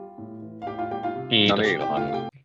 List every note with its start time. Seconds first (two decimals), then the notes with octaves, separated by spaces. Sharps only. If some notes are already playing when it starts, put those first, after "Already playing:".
Already playing: G3 F4
0.18 A2
0.42 E3
0.62 F5
0.67 A2 G4 G5
0.78 F4 F5
0.91 G3 G4 G5
1.03 F4 F5
1.16 C3
1.40 F3
1.64 C3 G4 G5
1.81 G4 G5
1.89 A3
1.97 F4 F5
2.08 F5
2.13 C3 G4 G5